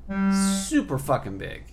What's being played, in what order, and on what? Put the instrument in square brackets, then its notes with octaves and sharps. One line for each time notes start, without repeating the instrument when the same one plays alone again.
[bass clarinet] G3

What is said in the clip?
super fucking big.